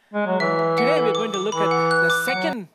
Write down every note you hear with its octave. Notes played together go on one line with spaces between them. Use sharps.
G#3
F#3
E3 E5
E5
F#5
A4
D6
D6
E3 B5
F#5
F#6
D6
F#3 F#5